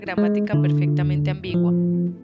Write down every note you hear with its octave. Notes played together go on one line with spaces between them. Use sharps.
G#3
D3
F3